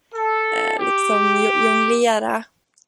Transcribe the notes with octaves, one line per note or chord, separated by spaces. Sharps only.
A4
G4